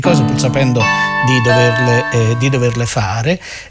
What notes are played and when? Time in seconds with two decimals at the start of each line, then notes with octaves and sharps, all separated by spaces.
0.05 A1 D3 A5
0.80 G3 A5 B5 C#6 C#7
1.49 E5 G6 F7 G7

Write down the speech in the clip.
cose pur sapendo di doverle, eh, di doverle fare